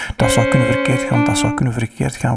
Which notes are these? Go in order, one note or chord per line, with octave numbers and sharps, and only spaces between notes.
C#4 C5
D4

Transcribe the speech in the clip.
Dat zou kunnen verkeerd gaan, dat zou kunnen verkeerd gaan.